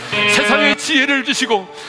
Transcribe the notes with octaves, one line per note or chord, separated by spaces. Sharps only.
G#3